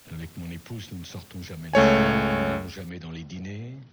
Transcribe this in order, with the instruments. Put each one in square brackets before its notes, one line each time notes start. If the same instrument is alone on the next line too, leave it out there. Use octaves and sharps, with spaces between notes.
[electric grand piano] C#2 A3 C#5 G#5